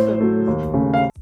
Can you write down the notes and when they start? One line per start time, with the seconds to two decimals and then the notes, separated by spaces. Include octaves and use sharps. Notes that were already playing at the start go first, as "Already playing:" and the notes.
Already playing: A2 C5
0.21 F#3 A3
0.47 D#2
0.74 C#3 A3
0.94 F5